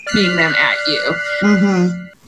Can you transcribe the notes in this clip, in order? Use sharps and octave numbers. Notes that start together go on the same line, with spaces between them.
D5 F6 F#6 B6 C7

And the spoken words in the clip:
being them at you. Mm-hmm.